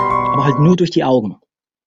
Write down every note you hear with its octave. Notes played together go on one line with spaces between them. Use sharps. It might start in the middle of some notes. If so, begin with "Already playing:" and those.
Already playing: B2 G3 B5 C6
C#6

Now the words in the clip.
aber halt nur durch die Augen.